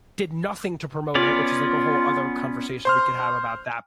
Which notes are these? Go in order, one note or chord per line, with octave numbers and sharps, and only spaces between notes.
B3 C#4 F4 D5
C5 C6 F6